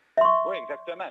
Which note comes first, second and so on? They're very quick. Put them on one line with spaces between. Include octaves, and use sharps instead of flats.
E5 C6 C#6